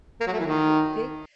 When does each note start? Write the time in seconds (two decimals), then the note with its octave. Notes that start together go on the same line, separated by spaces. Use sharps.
0.20 A#3
0.27 F#3
0.33 A3
0.40 E3
0.46 D#3